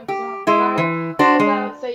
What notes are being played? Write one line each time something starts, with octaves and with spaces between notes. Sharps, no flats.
G4
G#3 E4
E3
D4 F#4 C5
G#3